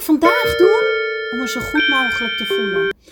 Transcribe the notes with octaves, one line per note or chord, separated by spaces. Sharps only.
A#4 D5 F6 A6 C#7
A#4
A4
A4
G6 D7 G7
G4
G4